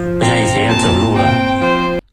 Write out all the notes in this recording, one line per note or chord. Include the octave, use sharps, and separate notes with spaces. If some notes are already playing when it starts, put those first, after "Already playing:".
Already playing: F3
C4 A#5
A#2 A5
C4 G5
F3 C5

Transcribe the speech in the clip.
不像以前要走路了。